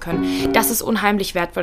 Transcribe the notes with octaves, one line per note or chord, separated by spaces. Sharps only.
F#2 F#4
C#3 G4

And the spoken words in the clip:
können. Das ist unheimlich wertvoll.